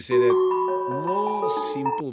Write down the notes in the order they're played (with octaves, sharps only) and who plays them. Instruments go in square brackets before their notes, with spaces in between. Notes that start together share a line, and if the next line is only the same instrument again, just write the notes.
[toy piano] F#4
C#6
B5
C#5
C#5
B5
G#5
A4
D#4
A#5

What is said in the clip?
say that more simple